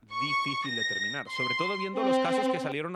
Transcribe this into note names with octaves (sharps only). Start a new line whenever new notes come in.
C#6
A#6
C6
C4